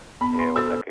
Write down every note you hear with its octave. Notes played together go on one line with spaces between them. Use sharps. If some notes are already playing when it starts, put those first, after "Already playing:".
B3 B5
C6
F#4 A4 C5 E6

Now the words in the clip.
えーお酒。